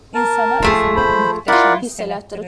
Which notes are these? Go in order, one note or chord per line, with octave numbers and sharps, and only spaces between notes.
A#4 A5
F3 A3 G#4
C5 B5
E4 F4 A#4 D5 F#5